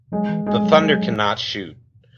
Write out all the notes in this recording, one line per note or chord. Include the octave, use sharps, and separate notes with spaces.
F#3 G#3
E3
G#3
F#3
G#3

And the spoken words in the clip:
the Thunder cannot shoot,